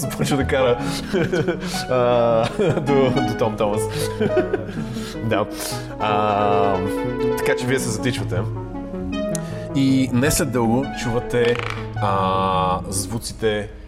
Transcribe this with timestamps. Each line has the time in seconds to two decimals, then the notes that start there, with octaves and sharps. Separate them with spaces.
0.03 G#3 E5
0.22 C#3
0.31 F#5
0.41 E2
0.60 G#3 G#5
0.79 C#3
0.98 E2
1.17 F#3
1.36 F#3
1.54 D#3
1.74 F#3 F#5
1.93 F#3
2.11 D#4
2.30 D#3
2.50 G#3
2.69 G#3
2.87 B3 G#5
3.06 D#4
3.16 F#5
3.25 G#3
3.44 G#2 G#4
3.63 G#2
3.72 A4
3.82 G#2
4.01 G#2 B4
4.20 G#2
4.29 D#5
4.39 F#3
4.58 G#2
4.77 A3
4.96 A3
5.14 D#3 B4
5.33 D#4
5.52 D#4
5.71 B2 G#4
5.90 C#4
6.00 A4
6.09 B2
6.28 C#4 A4
6.39 B4
6.47 B2 A4
6.62 C#4 B4
6.74 A4
6.85 C#4 B4
6.97 A4
7.04 B2 B4
7.20 B2 A4
7.31 B4
7.41 B2 A4
7.60 B2
7.80 F#3
7.98 C#4
8.17 A2
8.36 A2
8.55 F#3
8.74 C#4
8.93 F#3
9.12 G#3 D#5
9.31 E3
9.50 A2
9.69 E3
9.88 A2
10.07 A2
10.25 G#2 E5
10.45 G#2
10.64 G#2
10.82 A3 F#5
10.93 G#5
11.01 A3 F#5
11.20 A3
11.39 A3
11.58 A2
11.77 A3
11.96 A2 F#5
12.15 F#3
12.34 A2
12.53 E3
12.72 F#2
12.91 F#2